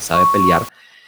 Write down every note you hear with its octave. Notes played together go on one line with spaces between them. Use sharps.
C#6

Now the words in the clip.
sabe pelear,